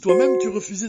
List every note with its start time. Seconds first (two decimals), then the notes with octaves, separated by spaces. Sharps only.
0.09 F#4 C5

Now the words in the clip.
toi-même tu refusais